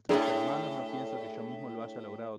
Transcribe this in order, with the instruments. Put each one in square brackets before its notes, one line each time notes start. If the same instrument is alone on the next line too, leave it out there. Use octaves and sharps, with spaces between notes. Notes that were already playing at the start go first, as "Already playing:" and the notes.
[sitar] F#2 A2 [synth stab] D4 E4 G#4